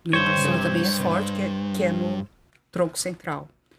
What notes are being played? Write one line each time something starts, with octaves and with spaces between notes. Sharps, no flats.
G2 C5 C#5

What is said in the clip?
Neuroblastoma também é cérebro. forte, que é, que é no tronco central.